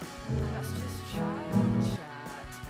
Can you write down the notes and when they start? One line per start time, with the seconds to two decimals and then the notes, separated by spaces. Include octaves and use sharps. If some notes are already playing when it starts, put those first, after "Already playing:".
0.23 D#2 C3 A3
0.59 F#2
1.11 E3 G#3
1.49 G#1 A#2 E3 G3 G#3 A#3